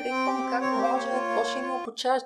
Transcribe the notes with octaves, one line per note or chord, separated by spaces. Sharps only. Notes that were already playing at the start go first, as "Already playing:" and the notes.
Already playing: G5
C4
G4
C4
C4 C#5
A#4
G4
C5
A#3 C#5
F4
A#3
F4
F4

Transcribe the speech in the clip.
Викам, как може, какво ще ги обучаваш?